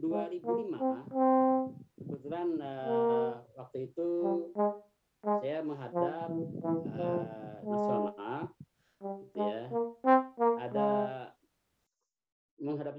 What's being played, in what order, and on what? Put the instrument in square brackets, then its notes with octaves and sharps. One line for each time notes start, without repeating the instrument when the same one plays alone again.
[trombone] G#3
A#3
C4
C4
A#3
G3
G#3
G#3
F3
E3
E3
F3
G#3
G3
G#3
A#3
C4
A#3
G#3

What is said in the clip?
2005 kebetulan uh, waktu itu saya menghadap uh, nasional gitu ya. Ada menghadap